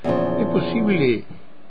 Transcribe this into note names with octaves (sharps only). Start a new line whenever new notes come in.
E2 A#2 C#3 F3